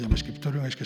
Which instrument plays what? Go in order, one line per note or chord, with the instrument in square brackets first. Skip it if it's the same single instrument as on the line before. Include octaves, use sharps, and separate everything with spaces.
[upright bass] D3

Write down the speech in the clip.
llama scriptorium es que